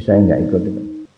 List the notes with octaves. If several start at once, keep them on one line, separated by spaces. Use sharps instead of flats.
D#4